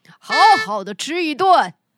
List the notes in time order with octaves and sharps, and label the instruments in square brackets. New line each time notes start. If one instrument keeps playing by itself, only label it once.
[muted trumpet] A4